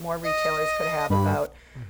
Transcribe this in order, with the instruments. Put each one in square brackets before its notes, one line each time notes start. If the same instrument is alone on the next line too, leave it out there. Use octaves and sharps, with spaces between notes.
[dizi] D#5
[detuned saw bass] G2 [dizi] B5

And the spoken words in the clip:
more retailers could have about,